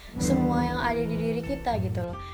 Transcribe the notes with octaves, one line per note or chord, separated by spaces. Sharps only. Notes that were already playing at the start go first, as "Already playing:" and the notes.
D#2 D3 E3 G3 B3
E3
F#2 A2